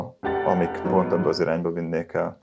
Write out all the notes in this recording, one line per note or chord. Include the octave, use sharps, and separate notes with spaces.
F1 C#2 G4 F#5 A6
G#2 F#3 B3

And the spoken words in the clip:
amik pont ebbe az irányba vinnék el.